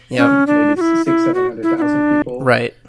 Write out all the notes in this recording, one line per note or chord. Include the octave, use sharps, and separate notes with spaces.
C#4
D4
F#4
E4
E4
F#4
E4
E4
D4